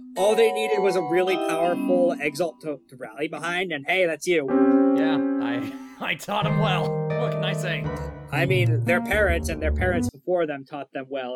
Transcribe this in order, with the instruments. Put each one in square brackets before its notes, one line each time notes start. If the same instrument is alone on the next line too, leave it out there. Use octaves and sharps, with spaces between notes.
[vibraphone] A#4 C#5 F#5 G#5 A5 B5
G#3 B4 F#5 B5 C#6
D#4 E4 G4 D#5 E5 G5
G3 B3 C#4
[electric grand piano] C4 C#4 G4
[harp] D#3 G3 C5
A3 D5 D#5
D2 B4 B5
[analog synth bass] C#3
A#2
A#3
D2
D#2
D2
G2
B3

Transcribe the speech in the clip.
All they needed was a really powerful exalt to, to rally behind, and hey, that's you. Yeah, I I taught them well. What can I say? I mean, their parents and their parents before them taught them well.